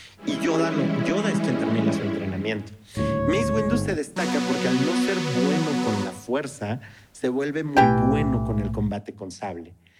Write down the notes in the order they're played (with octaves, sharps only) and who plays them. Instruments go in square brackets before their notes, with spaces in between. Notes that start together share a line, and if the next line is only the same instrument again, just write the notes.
[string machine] E3 G3 G#3 C#4 E4
[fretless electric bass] D#1 D2 A2 [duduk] C#5
[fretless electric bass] G1 G#2
[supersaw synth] F#3 B3
[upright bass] B1 A2 [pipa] E3 G4 G5